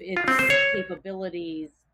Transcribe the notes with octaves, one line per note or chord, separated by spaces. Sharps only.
F4
C4
C5
C#5